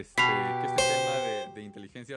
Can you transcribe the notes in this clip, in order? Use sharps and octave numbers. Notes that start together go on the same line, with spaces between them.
B2 G4 B6 C7 F7
C5